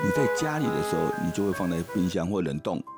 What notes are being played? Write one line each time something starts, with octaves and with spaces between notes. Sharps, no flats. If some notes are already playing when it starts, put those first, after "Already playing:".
Already playing: B4
G#3
B3
G#3
C#5
B4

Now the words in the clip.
你在家里的时候，你就会放在冰箱或冷冻，